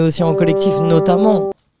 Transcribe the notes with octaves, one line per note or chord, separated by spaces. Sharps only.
G3